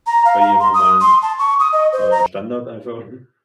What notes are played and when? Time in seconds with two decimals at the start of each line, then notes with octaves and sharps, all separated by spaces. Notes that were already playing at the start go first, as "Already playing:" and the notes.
0.07 A#5
0.25 F5
0.41 A#5
0.60 C6
0.74 D#6
1.01 C6
1.22 A5
1.39 C#6
1.60 D#6
1.73 D#5
1.93 C5
2.11 A#5